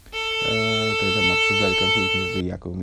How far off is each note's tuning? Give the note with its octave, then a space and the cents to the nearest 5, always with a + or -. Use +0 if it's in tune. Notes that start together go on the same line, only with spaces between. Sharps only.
A4 +15